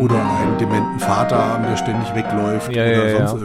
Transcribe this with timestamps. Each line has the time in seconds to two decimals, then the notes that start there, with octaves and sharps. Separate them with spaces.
0.09 F2 C#3 G#3 C6
0.25 A#5
0.40 C3 D#3 F#3
0.71 C3 F#3 A#5
1.01 G#2 F#3 F5
1.16 D#5
1.32 C3 F3 G#3 F5
1.47 F5
1.63 C3 F#3 F#5
1.72 F5
1.78 F#5
1.94 A#2 F#3 G#5
2.04 F5
2.15 F#5
2.24 G#2 F#3 F5
2.40 D#5
2.55 A#2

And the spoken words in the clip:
oder einen dementen Vater haben, der ständig wegläuft ja, oder ja, sonst.